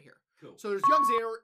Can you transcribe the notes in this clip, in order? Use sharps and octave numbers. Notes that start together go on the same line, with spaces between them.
C#6